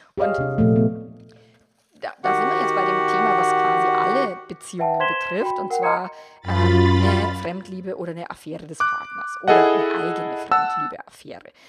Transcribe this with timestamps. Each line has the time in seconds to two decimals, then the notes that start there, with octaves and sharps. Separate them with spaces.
0.18 G4 G#4 C#5 D#5 F5
0.38 C3 D4
0.58 A#2 F3 A3
0.76 B3
2.24 D#3 F#4 G4 F#5
4.79 B4 E5 F#5 G5 A5
5.00 C5 C6 G#6 B6 E7 G7
5.41 F#4 G5 B5
5.70 A#4 F#5 G5
5.83 D#5 A#5 C6 G#6 C#7
6.40 F#2 F4 B5 A6
8.80 D6 F#6
9.48 E4 G#4 A4 D#5 F#5
10.51 F#5 A5 E6